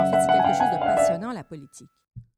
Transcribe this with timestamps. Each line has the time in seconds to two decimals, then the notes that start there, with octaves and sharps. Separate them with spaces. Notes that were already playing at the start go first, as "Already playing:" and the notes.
Already playing: F#2 C#3 F#3 E5 F#5
0.13 E5 F#5
0.29 E5 F#5
0.39 G#5
0.44 F5 G5
0.60 F#5 G#5
0.81 F5
0.86 E5 F#5
0.97 D5 E5